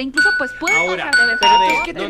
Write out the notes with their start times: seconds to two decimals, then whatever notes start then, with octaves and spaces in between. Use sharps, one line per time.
0.17 F#6
0.67 C#7
1.13 F#6
1.43 A#5
1.70 D7